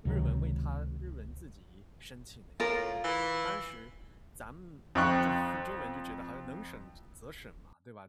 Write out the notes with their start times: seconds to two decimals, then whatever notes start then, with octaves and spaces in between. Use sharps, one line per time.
0.05 C#2 C3 D#3 F#3
2.60 A2 F4 A#4
3.04 E3
4.95 F2 D#4 G5 C#6 F#6